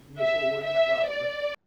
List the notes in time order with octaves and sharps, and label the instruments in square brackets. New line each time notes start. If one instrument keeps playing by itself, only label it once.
[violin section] E5
E5
D5